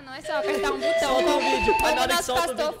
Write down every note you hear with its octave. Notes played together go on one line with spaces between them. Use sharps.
D#5
G4
E5
F4
A5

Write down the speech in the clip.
Não é só apertar um botão. Solta o como, vídeo. Aí Como na o hora que nosso o pastor vídeo.